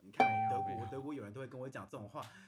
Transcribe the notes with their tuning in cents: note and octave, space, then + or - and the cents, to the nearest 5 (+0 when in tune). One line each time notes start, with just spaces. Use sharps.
G5 -15